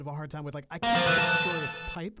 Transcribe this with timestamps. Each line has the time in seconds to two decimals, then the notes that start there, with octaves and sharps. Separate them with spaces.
0.83 A#3
0.95 F3
1.06 E3
1.18 A4